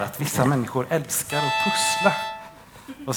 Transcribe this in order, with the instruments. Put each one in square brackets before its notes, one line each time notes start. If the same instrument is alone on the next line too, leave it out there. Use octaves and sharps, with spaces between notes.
[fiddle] E5 A5